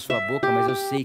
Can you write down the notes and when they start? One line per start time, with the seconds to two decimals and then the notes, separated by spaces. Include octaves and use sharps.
0.10 E5
0.43 G4
0.68 G4